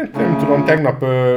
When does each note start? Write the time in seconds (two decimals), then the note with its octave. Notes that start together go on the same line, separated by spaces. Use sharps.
0.15 C#3 A3
0.33 A3
0.51 F3